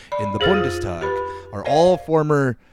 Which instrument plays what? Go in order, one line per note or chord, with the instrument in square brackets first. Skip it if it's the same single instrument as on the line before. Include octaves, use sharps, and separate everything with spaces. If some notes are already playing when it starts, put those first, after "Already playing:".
[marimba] D5 B5
F2 G#4 C5 E6 F6 A6
F4
G4 B4 B5
A#4 C5 D5 F5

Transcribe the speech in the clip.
in the Bundestag are all former.